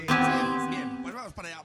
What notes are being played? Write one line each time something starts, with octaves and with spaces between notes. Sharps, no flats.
B3 C4 G4 G#5